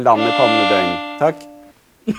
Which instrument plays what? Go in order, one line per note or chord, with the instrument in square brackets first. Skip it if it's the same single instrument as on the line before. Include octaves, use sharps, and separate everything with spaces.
[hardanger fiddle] D4 F5